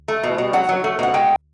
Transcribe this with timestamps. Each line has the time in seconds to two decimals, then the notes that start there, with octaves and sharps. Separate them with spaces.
0.08 A3
0.23 B2
0.38 B2
0.53 F#3 F#5
0.69 F#3
0.84 A3
0.99 B2 F#5
1.14 G#3 G5